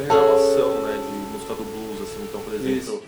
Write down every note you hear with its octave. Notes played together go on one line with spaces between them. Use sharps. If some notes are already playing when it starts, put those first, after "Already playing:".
C#4 F#4 G#4 A4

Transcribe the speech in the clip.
regravação, né, de música do blues, assim. Então, por exemplo, Isso.